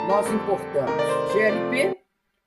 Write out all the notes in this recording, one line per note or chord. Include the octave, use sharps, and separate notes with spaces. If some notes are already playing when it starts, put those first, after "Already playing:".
Already playing: A2 A3 D4 F4 A5 A#5
A#4
F2 D3 G3 C4 A4
C3 D#3 A3 D#4 A#4
D5
C5
C5
C3 F3 A3 C4 F4 D5